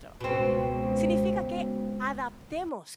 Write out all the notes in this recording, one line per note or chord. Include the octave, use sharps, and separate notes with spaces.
C#2 B2 C4